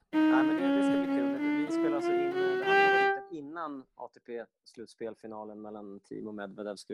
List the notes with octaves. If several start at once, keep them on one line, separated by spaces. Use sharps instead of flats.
D#4
C#4
C#4
D4
E4
F4
F#4
G4